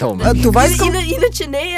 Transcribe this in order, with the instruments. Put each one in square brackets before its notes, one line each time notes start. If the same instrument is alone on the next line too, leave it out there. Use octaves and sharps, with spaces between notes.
[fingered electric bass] A#1 B3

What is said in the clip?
а, Това искам... ина- Иначе не е...